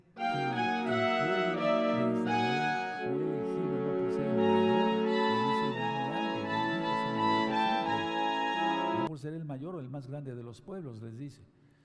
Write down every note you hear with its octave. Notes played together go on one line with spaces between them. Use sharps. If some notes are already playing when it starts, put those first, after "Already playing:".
F#3 A#3 D#4 F5 G5
F#5 G#5
E5 F#5
D5 E5
F#5 G#5
F#3 A3 C#4
G#5 A#5
A5 B5
E3 A3 C#4 E4 G#5 A#5
G#5 A#5
A5 B5
A5 B5
A5 B5
G5 A5
G#5 A#5
F3 G#3 C#4 E4